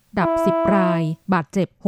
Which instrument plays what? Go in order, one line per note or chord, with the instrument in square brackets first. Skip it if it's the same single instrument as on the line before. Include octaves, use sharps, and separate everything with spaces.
[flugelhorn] E4